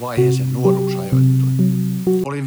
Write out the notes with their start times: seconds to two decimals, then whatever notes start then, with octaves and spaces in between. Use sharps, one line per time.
0.17 C3 F#4
0.65 F#3 G4
1.12 C3
1.59 F#3
2.07 F#3 F#4